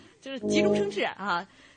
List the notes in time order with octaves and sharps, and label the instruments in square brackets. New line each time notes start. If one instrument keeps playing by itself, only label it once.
[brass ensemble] G#1 G#3